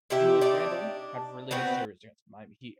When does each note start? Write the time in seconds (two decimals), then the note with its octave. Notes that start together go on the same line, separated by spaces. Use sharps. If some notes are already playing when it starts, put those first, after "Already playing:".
0.10 C3 E4 G4 E5
0.41 D4 D#4 D5
1.51 B3 C4 F#4 B4